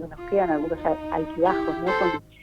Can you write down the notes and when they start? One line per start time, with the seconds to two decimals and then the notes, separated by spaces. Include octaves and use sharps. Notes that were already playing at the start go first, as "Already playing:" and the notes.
0.18 F4
0.77 D#4
1.42 E4 G4
1.87 A4 C5